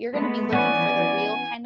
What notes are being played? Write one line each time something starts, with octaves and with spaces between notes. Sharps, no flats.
G#3 A3 B3
E3 B3 C#4 D5 G#5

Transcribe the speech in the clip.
you're going to be looking for the real kind